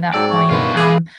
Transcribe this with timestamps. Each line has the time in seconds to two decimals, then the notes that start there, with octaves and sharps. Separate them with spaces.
0.14 G#2 F#3 A4 D5 G5 E6
0.30 A3 F#4 C#5
0.51 G1 B2 D#3 F4 B4
0.77 G#4 B5 D6 E6